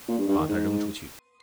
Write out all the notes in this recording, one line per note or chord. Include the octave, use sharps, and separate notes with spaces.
A#2
G2
G2
D#3
G#2